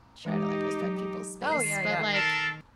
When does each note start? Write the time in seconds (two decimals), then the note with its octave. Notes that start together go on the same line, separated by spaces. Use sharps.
0.25 E3 G#3 D#4 G4 D#5
0.82 F#3
1.51 D#3 C7
2.14 A4 A#4 A5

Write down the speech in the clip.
try to like respect people's oh, space Oh, yeah, but yeah. like